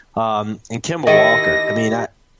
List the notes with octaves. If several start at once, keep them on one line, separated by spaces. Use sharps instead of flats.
D#3 E4 G4 A4 D#5 A#6